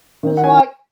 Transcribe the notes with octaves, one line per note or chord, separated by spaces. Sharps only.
D#3
F#5
G#5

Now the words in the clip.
there's like